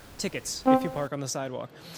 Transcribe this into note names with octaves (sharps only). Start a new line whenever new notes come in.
C4